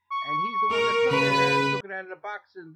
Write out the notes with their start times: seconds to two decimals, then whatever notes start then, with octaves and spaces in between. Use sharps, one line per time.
0.10 C#6
0.70 A#4
1.11 C#3 B4